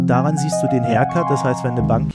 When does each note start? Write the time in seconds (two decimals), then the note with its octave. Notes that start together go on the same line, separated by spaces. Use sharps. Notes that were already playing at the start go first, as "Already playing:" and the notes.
Already playing: C3 F3 C4
0.13 G#5
0.37 F#5
0.52 D#5
0.68 F5
0.84 F5
0.96 F#5
1.00 G#5
1.09 C#6
1.16 C6
1.26 G#5
1.32 A#5
1.79 C#2 C3 D#3 G#3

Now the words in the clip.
daran siehst du den. Haircut. Das heißt, wenn eine Bank